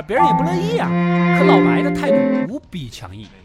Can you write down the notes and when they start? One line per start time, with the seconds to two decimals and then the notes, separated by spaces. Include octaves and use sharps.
0.17 F2 E3 G5 A5 D6
0.84 F3 F4
1.40 D4 G4
2.07 A3 C4 C#5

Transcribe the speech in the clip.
别人也不乐意啊。可老白的态度无比强硬，